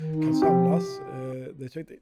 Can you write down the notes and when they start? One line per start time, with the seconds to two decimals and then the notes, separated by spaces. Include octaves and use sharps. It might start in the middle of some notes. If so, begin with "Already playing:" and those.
Already playing: D#3
0.10 D#4
0.26 C4
0.42 F3 G4